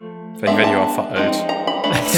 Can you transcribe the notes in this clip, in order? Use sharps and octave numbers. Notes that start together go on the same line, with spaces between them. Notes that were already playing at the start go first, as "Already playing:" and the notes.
Already playing: F3 A3
G#3 B3 D4 E5
A5
F3 G#3 C4 D#4
A#5
B5
E3 A3 D4 B5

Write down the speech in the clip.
vielleicht werde ich auch veralt.